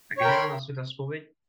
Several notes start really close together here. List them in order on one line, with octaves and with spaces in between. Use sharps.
C#5 G5 A#4 B5 C6